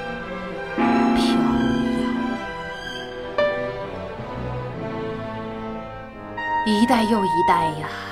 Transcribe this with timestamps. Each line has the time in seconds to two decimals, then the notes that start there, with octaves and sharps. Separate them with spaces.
0.78 A#3 C4 E4 F4 G4 G#5
3.38 D5
6.37 A#5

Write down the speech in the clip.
飘摇。一代又一代呀，